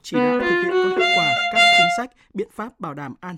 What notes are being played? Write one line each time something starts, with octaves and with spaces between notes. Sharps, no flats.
B3
F4
F#4
F5
F5